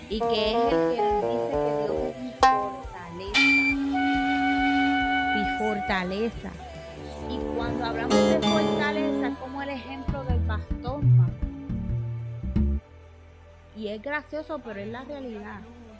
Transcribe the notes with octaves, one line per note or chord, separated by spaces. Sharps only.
A#3
A3
A#3
E3
G#4
A#2
D3
D#2
C4
C#4 D7
F#5
D2
G#2 G#4 D#5
D2 A2 C#3 G#3 D6
C#4
C#3
E2
D4
D3
B2
D3
C#4
D1
A#2
C2
C#2